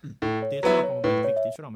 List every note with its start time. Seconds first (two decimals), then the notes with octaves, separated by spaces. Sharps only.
0.22 A2 A4
0.42 C#5
0.63 F#3 B3 E4 B4
0.83 C#5
1.04 A2 B4
1.24 C#5
1.36 E5